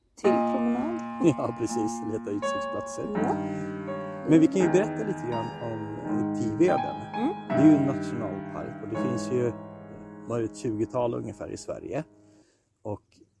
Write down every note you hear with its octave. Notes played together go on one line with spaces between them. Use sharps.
A#2 D#5
A#2
C#5
G2 D#3
C#5
E2 D#3
A#5
G#2 D#3
G5
G#5
G#5
G2 D#3 E5
G#2 E3 C#5